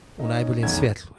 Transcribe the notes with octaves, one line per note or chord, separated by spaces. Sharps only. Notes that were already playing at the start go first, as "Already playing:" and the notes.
C#4 D#4
B1 E2 D#3 C#4 G#6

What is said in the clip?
u najboljem svjetlu.